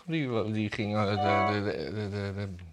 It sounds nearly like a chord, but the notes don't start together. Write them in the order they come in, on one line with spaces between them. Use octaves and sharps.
F#5 D5 E4 C#5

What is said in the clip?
Die, die ging de, de, de, de,